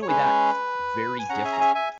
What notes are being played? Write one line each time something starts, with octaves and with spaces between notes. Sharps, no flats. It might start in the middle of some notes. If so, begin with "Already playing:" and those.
C#5
G#3 C#4 G#4 B4
G#5
C#4 G#4 F#5 A#5
E5 G#5
A#5
E5 G#5
E5 G#5